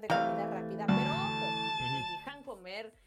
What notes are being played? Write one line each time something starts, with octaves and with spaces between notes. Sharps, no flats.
C3 E3 A3 F5
D2 A5